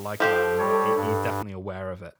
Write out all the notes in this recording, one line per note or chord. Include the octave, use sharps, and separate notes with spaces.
F3 G4 A4 C5
G3 C#5
G2